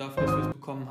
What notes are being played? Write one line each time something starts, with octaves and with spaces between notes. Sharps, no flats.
G#1 G#2 D#3 G#3 C4 C5
D#6